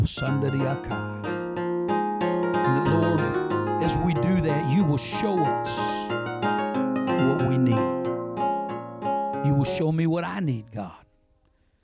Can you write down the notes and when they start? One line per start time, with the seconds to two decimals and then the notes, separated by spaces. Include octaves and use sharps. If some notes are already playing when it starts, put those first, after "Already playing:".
0.17 F5
0.26 G#2 F#5
0.48 F5
0.59 F3 A#3 D#4
0.69 F#5
0.91 G#2 F5
1.24 F3 A#3 D#4
1.56 F3
1.88 G#3 D#4
2.21 F3 C#5
2.43 A#4
2.54 G#3 D#4
2.64 F4
2.85 G#2 D#4
3.02 D#4
3.18 D#3 A#3 F4
3.34 F#4
3.50 G#2 F4
3.67 G#4
3.83 D#3 A#3 G#4
4.15 A#2
4.48 G#3 D#4
4.80 A#2
5.12 G#3 D#4
5.37 G#4
5.44 A#2 A#4
5.66 C5
5.77 G#3 D#4
5.88 D#5
6.10 A#2 F5
6.26 F#5
6.42 G#3 D#4 F5
6.58 C#5
6.74 C3
6.96 D#5
7.07 F3 C4
7.18 F5
7.39 C3
7.72 F3 C4
8.05 A#2
8.37 G#3 C#4
8.69 A#2 C#5
9.02 G#3 C#4
9.33 C#3
9.66 F#3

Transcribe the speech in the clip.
And that, Lord, as we do that, you will show us what we need. You will show me what I need, God.